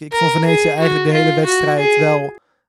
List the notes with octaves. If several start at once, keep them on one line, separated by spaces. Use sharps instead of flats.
A#4
G#4
F#4
F4
F#4
G#4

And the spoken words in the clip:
Ik vond Venetië eigenlijk de hele wedstrijd wel